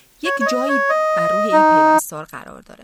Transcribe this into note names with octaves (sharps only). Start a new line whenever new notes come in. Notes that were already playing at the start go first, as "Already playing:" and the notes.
C#5
C#5
D#5
C#5
D#5
D#4